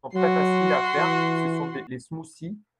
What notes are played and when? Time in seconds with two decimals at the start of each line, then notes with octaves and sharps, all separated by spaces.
0.14 F#3 F#4 C6
0.97 E3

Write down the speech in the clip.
très faciles à faire. Ce sont les smoothies.